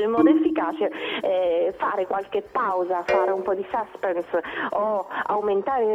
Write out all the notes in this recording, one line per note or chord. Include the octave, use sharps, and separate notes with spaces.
D#4 E4
F#4 A#4 C5 D5 F5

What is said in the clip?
in modo efficace, eh, fare qualche pausa, fare un po' di suspense o aumentare